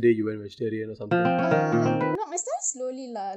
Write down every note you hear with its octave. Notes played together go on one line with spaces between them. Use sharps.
F3
C4
C#4
D#3
A#2
C4
B4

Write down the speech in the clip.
day you went vegetarian or something? Uh, no, I started slowly lah.